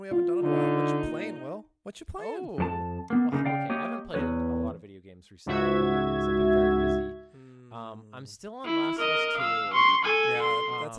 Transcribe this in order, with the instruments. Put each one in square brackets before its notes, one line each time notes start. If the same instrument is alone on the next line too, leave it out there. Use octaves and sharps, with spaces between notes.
[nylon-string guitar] F4
[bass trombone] D3 [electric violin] D#4
[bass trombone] A#2
[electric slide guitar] F2 D4 A5
A#3 B3
C#3 A#3 C4 D#4
C#3 D5 F5 G5
A#3 G4 C#5 D#5
E2 A#3 B4 C#5
[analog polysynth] C#2 G#2 F#4 E5 G#6
[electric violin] E4
A#4 D#5
F5 E6
C6 C#6
A4 G#5
C6